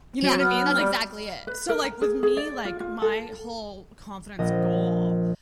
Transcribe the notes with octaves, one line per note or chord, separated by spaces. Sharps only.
F#3
B3 F6
G3
B4
A#4
A#5
G#4
G#4
D5
F4
F4
A4
A#1 D#5